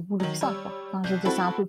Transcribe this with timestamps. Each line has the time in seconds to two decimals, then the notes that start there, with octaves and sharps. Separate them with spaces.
0.20 D#3 F#3
0.41 G3 C#5 E6
1.04 C2 G6
1.25 C4 E4 F#4 A4 B5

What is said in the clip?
boulot que ça, quoi. Enfin, je veux dire, c'est un peu